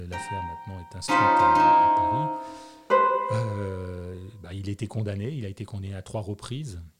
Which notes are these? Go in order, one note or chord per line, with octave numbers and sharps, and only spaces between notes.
G5 A#5
C#4 D#4 F4 C5 B5
F4 C5
D#4 E4
B4 C5